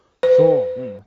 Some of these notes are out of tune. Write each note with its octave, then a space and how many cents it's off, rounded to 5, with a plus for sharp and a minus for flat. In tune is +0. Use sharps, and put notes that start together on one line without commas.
C5 -45